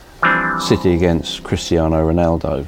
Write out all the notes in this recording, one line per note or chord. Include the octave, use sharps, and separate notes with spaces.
E3 F3 G3 C4 D4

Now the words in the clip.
City against Cristiano Ronaldo.